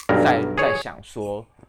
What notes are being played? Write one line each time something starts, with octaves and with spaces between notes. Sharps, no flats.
B1 G2 A#4
G#4 C#5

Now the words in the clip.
在在想说，